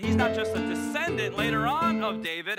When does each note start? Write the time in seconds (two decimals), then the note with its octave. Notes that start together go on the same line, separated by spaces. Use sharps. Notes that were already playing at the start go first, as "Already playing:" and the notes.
0.03 F#2 C3 A3
0.19 A4 C5 D#5 E5
0.55 A#3 D4
1.07 B2 G4 A4
1.36 D2 D3 D4 C5
1.81 A3 C5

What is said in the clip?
he's not just a descendant later on of David